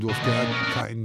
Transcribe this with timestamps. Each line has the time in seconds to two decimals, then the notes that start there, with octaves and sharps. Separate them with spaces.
0.09 B2 D3 F#4
0.23 A#2 D4 D#5
0.51 B3 C#4 A#4
0.63 C#4 D4